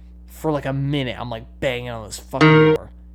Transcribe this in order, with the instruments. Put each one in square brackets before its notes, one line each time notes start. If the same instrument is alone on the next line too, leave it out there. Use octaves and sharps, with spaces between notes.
[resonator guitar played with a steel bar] D#3 [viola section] A#4